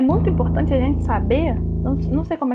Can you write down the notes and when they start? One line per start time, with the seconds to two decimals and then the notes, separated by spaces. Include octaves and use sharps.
0.09 A1 E2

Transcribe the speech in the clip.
muito importante a gente saber, não, sei como